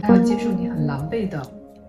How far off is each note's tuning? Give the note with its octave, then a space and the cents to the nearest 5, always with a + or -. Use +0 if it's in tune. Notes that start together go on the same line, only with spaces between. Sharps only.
A#3 +15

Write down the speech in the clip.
他要接受你很狼狈的